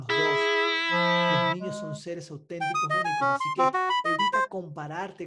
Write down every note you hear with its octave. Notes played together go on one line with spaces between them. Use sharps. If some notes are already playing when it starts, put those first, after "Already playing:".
E4 G#4
F3
G#3
G5
D#6
D#5
G#5
C#4
C6
C4
F#4
B5
D#5
B5
C5